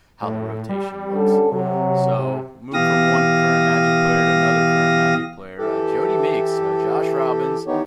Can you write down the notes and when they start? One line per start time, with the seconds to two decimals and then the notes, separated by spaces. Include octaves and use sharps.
0.22 A2
0.69 G3
1.14 D3 C#4 A4
1.52 C3 F#3
2.74 B2 E3 G4 F5 D#6 A#6
5.58 E3 G4 A4
7.67 D#3 E3 B3 D#4 G4 C#5